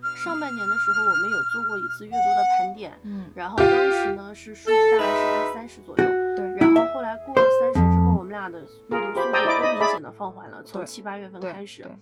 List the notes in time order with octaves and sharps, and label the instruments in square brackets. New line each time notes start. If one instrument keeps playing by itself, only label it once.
[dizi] F6
F#5
[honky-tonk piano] F4 G4
[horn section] A4
G#3 D#4 B4 E5
[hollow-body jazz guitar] F#4
E4
E5
C5
F2
[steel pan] F4 G#4 A#4
F4 G4 C5 B5
C5 D5 G5 A#5 D#6 E6
E4 D5 D#5 D6
D#4 D#5 B5
G#4 D5 E5 B5